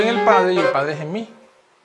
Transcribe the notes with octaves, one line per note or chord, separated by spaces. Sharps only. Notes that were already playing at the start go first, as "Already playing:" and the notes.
Already playing: G3
G#4
A#4
G3
F#3 C5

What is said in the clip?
en el Padre y el Padre es en mí.